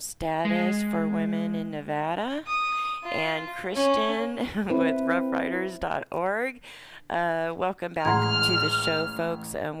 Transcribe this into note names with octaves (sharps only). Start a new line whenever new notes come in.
G#3
D#6
F4
C#4
C4 E4 B4
A1 G#3 F#5 A#5 C6 F6 G#6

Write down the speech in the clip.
Status for Women in Nevada and Christian with roughriders.org. Uh, welcome back to the show, folks, and